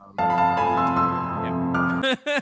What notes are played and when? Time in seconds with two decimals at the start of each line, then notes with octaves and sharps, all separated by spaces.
0.18 F2 F5 A5
0.30 B5
0.38 F5 A5
0.57 C3 F3 A3 G#5 B5
0.77 C6 E6
0.96 F2 C6 E6
1.35 C3 F3 A3
1.74 F2 D6 F6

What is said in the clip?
Um, which, yeah.